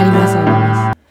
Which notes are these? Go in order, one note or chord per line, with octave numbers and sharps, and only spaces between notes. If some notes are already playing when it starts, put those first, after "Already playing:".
Already playing: A2 G4
G3
A2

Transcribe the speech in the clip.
ありますあります。